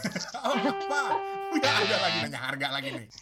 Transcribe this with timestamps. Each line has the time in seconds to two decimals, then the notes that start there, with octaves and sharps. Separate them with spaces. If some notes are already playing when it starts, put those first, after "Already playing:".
0.53 G4
1.64 A2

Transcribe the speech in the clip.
oh, apa? Ya ada lagi nanya harga lagi nih.